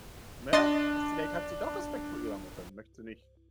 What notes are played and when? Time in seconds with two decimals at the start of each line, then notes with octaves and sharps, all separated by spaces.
0.53 D4 D#5 C6 A6